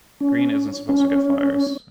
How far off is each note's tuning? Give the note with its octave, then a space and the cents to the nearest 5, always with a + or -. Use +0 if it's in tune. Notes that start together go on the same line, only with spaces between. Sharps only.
C#4 +25
C#4 +15